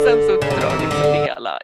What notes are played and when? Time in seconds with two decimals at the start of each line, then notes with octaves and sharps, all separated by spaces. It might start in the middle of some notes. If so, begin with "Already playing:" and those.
Already playing: D3
0.42 C#3
0.50 C3
0.61 D#3
0.70 E3
0.79 D#3
0.91 D3
1.04 D3